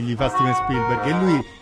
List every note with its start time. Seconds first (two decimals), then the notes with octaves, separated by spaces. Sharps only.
0.18 G#2
0.34 F#4
0.46 F#5
0.73 A#4
0.96 G#2
1.12 G#3
1.25 G3